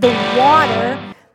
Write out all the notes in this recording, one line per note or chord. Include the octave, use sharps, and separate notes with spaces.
G3 B3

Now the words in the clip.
the water